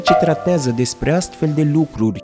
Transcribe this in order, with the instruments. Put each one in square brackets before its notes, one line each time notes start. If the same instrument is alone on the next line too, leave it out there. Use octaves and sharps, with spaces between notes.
[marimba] D#5 F5 F#5 D6 F6